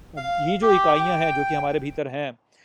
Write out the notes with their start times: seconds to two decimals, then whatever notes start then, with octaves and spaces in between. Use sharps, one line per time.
0.17 F5
0.62 G4
0.95 G5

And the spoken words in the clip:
ये जो इकाइयाँ हैं जो कि हमारे भीतर हैं,